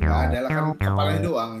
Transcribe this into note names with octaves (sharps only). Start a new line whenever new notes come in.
D#2
D#3
G2